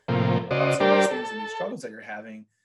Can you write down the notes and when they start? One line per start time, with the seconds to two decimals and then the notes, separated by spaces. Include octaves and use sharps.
0.08 A2 C3 F3 A#3
0.51 C#3 F#4 C5 D5 D#5
0.80 G3 D4 G4 A#4 C5 D5
1.11 A4